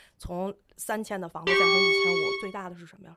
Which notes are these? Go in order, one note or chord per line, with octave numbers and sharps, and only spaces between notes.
G4 C#6